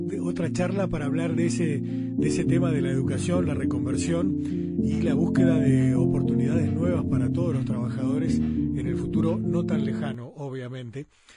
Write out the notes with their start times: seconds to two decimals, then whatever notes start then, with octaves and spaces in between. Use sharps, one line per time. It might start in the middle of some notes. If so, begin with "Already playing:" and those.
Already playing: G2 F3
0.14 C4
0.43 A#2
0.71 F3
1.02 C4
1.31 A#2
1.59 F3
1.89 C4
2.18 D2
2.46 C3
2.76 F3
3.04 G1
3.34 F2
3.63 D3
3.91 F2
4.21 D3
4.50 F3
4.78 F1
5.07 F2
5.37 C3
5.66 C3
5.95 F3
6.25 A#3
6.53 G1
6.82 F2
7.12 C3
7.40 A#2
7.69 A3
7.99 C4
8.27 D#2
8.56 D3
8.85 F3
9.15 A2
9.44 F3
9.72 A3